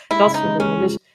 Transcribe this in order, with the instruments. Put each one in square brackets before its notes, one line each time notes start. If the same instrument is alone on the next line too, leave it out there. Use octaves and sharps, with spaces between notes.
[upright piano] G#3 [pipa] E4
[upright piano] C#3
[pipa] D#4
[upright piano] G#3
[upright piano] G#3 [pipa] C#4
[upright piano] F3